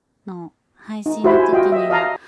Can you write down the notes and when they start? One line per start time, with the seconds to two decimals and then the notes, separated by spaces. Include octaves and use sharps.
1.06 D#4
1.24 E4 F#4 G4 C5 E5 B5
1.39 G#5
1.53 F4 F#4 D#5 G5
1.72 D#5 E5
1.90 D#5 F5 A5 A#5